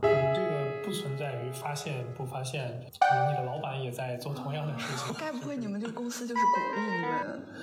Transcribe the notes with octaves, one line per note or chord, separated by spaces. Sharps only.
G#4 E5
D5 F#5 G5
B5
C5
A#4
A#4
B3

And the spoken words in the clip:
我们这个不存在于发现不发现，可能你的老板也在做同样的事情。该不会你们这个公司就是鼓励你们？